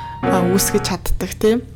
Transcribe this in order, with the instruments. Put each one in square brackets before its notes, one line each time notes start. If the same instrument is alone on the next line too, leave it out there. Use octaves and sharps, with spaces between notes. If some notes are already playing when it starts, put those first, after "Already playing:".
Already playing: [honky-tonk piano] A#5
B2 F#3 A#3 C#4